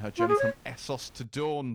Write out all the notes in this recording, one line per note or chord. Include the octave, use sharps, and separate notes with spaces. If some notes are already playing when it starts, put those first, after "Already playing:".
F4
G#4
C#5